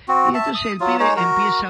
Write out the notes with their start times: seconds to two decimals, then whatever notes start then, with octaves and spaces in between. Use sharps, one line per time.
0.08 C4 F#4
0.34 E5 A5
0.55 D#6
0.80 F#3 F4
1.00 G#3 D#4 C#5
1.16 F#4 A#4